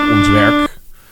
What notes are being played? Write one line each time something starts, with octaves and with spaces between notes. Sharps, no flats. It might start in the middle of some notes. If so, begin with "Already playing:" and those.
Already playing: D4
D5